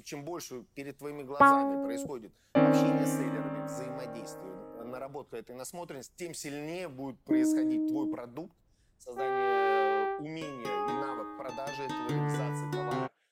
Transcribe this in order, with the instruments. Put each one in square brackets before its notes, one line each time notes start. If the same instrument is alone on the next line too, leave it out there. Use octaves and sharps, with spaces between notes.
[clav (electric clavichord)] C#4
[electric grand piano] D#3 C4 C#4 D5
[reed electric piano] D#4
[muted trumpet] G4
[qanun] C#5
G#4
D#4
A5
A5
D#4
D3
B4
F#4
C3